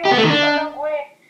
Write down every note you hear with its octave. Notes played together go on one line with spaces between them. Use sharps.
G4
B3
A3
D#3
D4